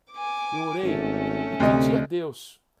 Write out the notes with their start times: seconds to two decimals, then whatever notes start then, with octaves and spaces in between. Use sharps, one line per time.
0.12 G#5 D6
0.83 G#1 A3 C#4
1.60 D2 C3 D#5